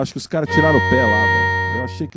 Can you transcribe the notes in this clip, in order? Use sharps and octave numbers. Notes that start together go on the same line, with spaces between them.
F#2 A#4